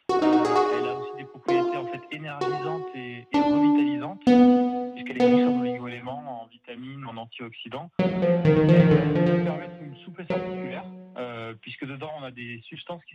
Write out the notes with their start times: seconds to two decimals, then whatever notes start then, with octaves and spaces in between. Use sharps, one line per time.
0.09 F#4
0.22 D#4
0.33 F#4
0.45 G#4
0.56 F#4
1.49 F4
2.41 F#4
3.34 D4
4.27 B3
5.20 B3
7.99 F#3
8.22 F3
8.45 D#3
8.56 D#3
8.69 F3
8.80 D#3
8.91 D3
9.15 F3
9.27 F3
10.30 F#3